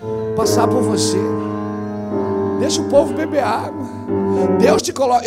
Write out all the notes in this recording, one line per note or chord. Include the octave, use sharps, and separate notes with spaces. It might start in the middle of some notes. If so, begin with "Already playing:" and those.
Already playing: A2 A3
G#2 G#3
G2 G3
G2 G3
F#2 F#3
A3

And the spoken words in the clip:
passar por você. Deixa o povo beber água. Deus te coloca.